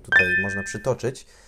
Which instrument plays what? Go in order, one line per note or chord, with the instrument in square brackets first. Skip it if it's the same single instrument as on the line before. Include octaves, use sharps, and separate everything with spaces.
[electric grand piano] G6
A6
D#7